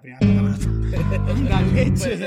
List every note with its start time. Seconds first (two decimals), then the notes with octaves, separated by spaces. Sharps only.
0.21 G#1 G#2 G3 G#3
0.61 A1
0.96 G1
1.52 G1 C2 F#2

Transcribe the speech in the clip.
primera palabrota, anda, leche.